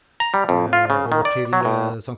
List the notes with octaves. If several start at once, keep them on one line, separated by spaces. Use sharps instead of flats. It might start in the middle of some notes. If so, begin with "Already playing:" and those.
A#5
G3
F2
F4
C#3
D#3
D5
F#3
A2